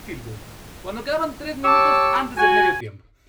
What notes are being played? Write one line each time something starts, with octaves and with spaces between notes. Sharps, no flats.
G4 C#5 A5 C#6 D6 E6
F#4 G#5